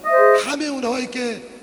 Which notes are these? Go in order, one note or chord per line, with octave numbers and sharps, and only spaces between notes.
G#4 C5 D#5 E5